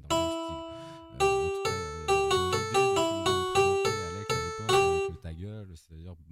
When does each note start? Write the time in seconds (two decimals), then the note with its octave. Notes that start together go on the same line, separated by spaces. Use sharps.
0.11 E4
1.20 G4
1.65 A4
2.08 G4
2.31 F#4
2.53 A4
2.75 G4
2.97 E4
3.26 F#4
3.55 G4
3.85 A4
4.30 A4
4.69 F#4
4.73 G4